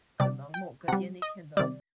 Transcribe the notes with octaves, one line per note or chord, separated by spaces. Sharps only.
C3 G3 D5
G5
C3 G3 F#5
D#5
C3 D#3 G3 D5